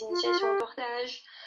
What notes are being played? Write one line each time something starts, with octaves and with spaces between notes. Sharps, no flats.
F4
F4
G4